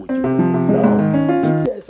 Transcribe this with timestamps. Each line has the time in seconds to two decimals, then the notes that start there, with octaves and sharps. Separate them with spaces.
0.09 C4
0.24 C3
0.39 F3
0.54 C3
0.69 G#3
0.84 G#2
0.99 D#3
1.14 C#4
1.29 F4
1.43 D#3